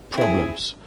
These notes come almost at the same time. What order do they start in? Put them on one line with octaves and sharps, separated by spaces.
C4 E4 G#4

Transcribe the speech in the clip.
problems.